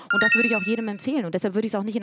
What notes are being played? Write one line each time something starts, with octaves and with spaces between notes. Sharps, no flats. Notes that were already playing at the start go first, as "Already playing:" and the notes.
F6
A#6
E7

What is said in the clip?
Und das würde ich auch jedem empfehlen und deshalb würde ich es auch nicht in